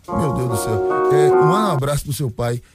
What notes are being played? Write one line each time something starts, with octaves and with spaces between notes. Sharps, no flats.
F3 A#3 C#4
F#3 A#3 D#4
A#3 D#4 F#4
F3 C4 F4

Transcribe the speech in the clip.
Meu Deus do céu. É, um abraço do seu pai.